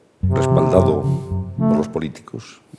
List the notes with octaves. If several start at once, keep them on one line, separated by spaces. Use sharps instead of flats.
F#2 C3
C#3 F3
F#2
C#3 F3
F#2
C#3 F3 A3